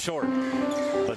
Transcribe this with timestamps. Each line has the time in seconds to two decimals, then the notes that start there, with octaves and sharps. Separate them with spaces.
0.22 C4
0.53 C4
0.60 D4
0.94 G4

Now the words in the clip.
short. But